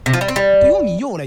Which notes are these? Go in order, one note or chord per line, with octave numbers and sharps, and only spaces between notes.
C3
F3
G3
C4
G3